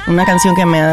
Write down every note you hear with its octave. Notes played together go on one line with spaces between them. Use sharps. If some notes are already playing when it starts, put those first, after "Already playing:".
A#5 B5 A#6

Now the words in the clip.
una canción que me ha